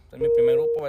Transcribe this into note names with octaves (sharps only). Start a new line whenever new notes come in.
A#4